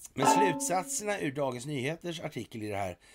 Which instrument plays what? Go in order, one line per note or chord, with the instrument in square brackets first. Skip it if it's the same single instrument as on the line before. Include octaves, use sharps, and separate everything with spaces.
[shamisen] C4 C#4 A5